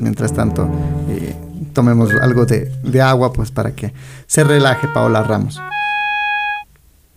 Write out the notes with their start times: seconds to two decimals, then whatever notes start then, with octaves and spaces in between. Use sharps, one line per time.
0.18 E2 D3
2.07 C3 G#6
4.39 A#4
5.56 F#4
5.71 G#5